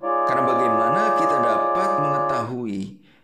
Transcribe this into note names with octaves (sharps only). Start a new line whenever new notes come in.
G#3 D#4 F4 C#5 D5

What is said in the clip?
Karena bagaimana kita dapat mengetahui